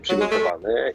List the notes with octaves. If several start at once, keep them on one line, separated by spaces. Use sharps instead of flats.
F#3
G#3
A3